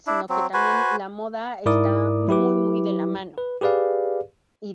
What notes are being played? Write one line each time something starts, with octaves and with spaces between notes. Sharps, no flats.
D4 E4
F#3 C4
F#4 B4 C5 G#5
G#2 E4 A#4 D5 D6 D#6
F#3 E4 G4 B4 D6
B4
G4 G#4 B4 D5 F5